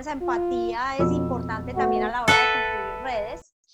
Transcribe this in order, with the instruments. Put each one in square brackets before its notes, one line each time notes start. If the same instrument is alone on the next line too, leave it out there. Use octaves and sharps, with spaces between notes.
[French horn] F4
[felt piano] F2 B2 E6
[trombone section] A3 B3 F#4
[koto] A4 B4 E5 F#5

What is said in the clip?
esa empatía es importante también a la hora de construir redes.